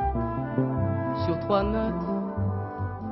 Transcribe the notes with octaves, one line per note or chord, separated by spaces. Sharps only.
A#2
C3
A#2
C3
F3
G3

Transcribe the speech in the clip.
Sur trois notes,